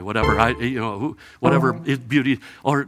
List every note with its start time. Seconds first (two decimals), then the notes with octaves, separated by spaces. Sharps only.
0.22 D2 A4 C6
1.44 E3 F3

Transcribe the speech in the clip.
whatever, I, you know, whatever beauty. Or,